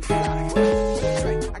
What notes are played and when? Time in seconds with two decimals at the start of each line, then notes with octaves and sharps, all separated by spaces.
0.10 D#3 E4 G#4
0.56 G#3 A4 C#5
1.02 D#3 G#4 C5
1.25 F#4 A4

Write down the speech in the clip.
the block. With a drink, I